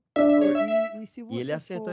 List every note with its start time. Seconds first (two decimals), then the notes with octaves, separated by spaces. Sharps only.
0.16 D4 E5
0.29 E5
0.41 C#5
0.55 E5
0.68 E5